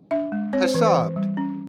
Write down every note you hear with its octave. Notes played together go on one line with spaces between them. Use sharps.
D4 E5
G#3
C4 C#5
C5
E3 B4
C5
E3
G3
C#4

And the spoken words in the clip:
I sobbed.